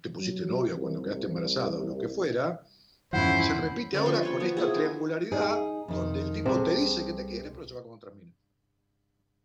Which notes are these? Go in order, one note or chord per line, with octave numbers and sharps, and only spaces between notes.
F#3
C2
E2 G2 D#3 F3 C#4 E4 C5 F#5
D3 C4 C#4 B4
F3 B4 C6 C#6
B4 C#5 B5
F3 B3
E4 G#4
D#4 G#4
F2 D#3
C2 C3 G#4 A4 C5